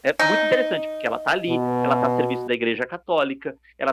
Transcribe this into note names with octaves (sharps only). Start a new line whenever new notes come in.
D#4
B2